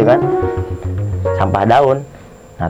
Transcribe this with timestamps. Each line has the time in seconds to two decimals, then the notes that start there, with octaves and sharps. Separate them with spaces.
0.01 C#3 D#4
0.12 F4
0.22 C#3 F#4
0.32 F#4
0.42 F#2 A#4
0.57 F#2
0.70 F#2
0.84 F#2
0.98 G#2
1.12 F#2
1.25 A#4 C#5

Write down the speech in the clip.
kan. Sampah daun. Nah